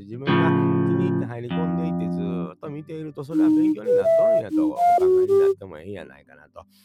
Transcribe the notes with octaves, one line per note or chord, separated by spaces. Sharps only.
A2 C#3 F3
F2
D#4
B4
E5
D#4
F5
F#4
G4